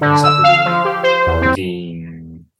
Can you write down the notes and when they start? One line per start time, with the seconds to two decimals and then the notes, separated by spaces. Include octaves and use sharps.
0.01 D3
0.24 E6
0.43 F5
0.65 F3
0.85 G4
1.03 C5
1.27 E2
1.41 C4